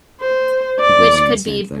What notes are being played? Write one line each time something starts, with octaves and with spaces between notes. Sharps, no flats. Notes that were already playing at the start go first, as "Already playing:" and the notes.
C5
D5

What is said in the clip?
Could which one could be thing.